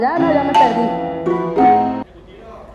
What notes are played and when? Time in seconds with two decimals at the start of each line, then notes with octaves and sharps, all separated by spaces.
0.16 F2 C#3
0.55 E3 F#4 F5 A5
1.26 F3 F#4 B4
1.56 A2 C4 D#4 G#4 F#5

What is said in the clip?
Ya no, ya me perdí.